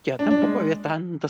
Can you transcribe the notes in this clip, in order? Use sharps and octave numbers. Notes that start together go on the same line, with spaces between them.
D4
D4
G#3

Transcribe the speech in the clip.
ya tampoco había tanta